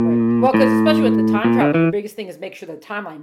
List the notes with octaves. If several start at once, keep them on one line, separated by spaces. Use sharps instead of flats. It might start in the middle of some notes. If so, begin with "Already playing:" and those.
Already playing: A#2
A2
A#2
D3
E3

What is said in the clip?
Right. Well, because especially with the time travel, your biggest thing is make sure the timeline